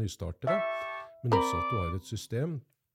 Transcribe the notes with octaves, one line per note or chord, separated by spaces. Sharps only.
G4 E5 A5 C#6
C4 A#4 D5 B5 D6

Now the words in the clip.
nystartere, men også at du har et system